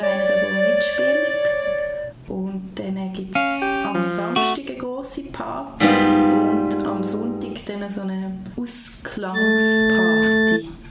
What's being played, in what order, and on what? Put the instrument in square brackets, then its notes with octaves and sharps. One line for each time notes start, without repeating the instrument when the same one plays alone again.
[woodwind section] C#5 D5
[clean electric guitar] C#4 [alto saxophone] F5
[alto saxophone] G4
F3
[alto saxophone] A3 [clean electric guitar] F#4
[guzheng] G#2 G3 B3 F4
[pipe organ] A3 A6